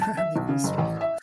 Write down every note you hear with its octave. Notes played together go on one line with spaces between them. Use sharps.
A5
E5
B1
C#3
F#1
A1
E5